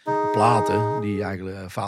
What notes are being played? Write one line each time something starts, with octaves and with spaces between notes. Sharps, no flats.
D#4 G#4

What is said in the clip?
platen die eigenlijk